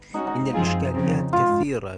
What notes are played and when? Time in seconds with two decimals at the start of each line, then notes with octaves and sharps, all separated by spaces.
0.14 G#3 C#4 D#4 F#4
0.27 D#4
0.53 F#2 F3 C4 F4 G#4
0.93 F2 C#3 F3 C4
1.33 G#2 F4